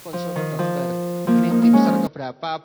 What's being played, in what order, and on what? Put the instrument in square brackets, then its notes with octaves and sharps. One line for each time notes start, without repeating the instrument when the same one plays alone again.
[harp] F3
D#3
F3
F3 A#3
A#3 D#4
A#3 D#4
G#3 C#4
F3